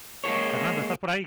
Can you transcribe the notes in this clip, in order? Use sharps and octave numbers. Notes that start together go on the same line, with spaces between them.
G#3 A#3 F4 A4 C#5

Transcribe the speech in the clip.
Fernando, ¿estás por ahí?